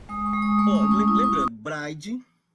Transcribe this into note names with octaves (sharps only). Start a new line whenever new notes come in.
G#3 D#6
C#6
G#3
D#6
A3 C#6
D#6
C#4
C#6
E4 D#6
C#6
C#4